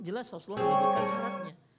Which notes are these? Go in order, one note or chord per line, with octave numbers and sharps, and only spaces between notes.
G3 C4 G#4 C#5 C#6
A#4